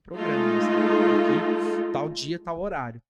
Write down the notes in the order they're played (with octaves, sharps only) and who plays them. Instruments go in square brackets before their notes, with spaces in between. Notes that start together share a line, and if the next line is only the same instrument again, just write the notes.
[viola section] G#3 A3 D#4 F4 A4